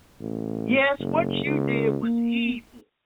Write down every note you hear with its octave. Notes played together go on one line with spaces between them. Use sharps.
A1
F#1
C#2
A#3